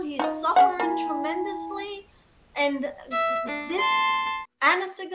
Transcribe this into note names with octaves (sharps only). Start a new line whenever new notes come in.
D#4 F4 D#5
C#4 G#4 F#5
A#3 E4 G#5 B5
E5
D4
A5 C6